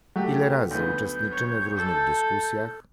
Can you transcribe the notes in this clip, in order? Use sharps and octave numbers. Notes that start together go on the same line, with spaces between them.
F#3 A3 G4
D2 B3 G6
C#5
A4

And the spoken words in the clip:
Ile razy uczestniczymy w różnych dyskusjach,